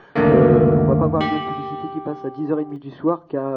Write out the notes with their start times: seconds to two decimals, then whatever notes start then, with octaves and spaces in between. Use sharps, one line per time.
0.15 C#2 F#2 D3 D#3 A3 A#3
1.21 G4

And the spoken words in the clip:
Euh, on va pas voir les mêmes publicités qui passent à 10h30 du soir qu'à